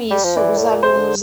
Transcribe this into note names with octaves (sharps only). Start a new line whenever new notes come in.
G3
F3
E3 D5
A2
A#2
C3 C5
D3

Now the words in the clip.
isso, os alunos